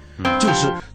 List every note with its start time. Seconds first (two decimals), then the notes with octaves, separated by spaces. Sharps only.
0.25 G2 C4
0.47 F3 G4